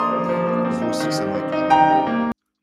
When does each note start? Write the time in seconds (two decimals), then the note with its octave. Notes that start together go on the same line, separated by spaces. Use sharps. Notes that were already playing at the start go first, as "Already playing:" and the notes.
Already playing: F3 A#3 D4 A#5 C6 D#6
0.11 F3
0.29 F3
0.47 A#3
0.65 C4
0.82 D#4
1.00 D#3
1.18 G3
1.35 C4
1.52 D#4
1.70 D#3 G5 A#5
1.89 G3
2.07 A#3